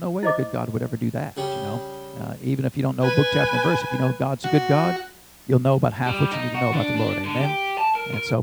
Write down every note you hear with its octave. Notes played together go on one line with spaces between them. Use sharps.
E4 C5 D#5 D6
C#3 G3
B4 G#5
F#4
G3
D#4
F#4
D4
D4
D3
G4
A5
A#4
A#4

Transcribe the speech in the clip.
no way a good God would ever do that, you know. Uh, even if you don't know book, chapter, and verse, if you know God's a good God, you'll know about half what you need to know about the Lord. Amen. And so